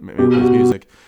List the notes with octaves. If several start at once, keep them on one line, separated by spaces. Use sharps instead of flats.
B2 G4
F#4